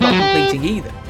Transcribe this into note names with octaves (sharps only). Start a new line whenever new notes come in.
B3
F#3
G4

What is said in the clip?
not completing either,